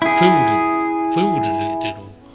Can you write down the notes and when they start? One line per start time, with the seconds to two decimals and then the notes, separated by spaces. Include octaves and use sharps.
0.02 E4 G#4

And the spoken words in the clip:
非物质、非物质的这种。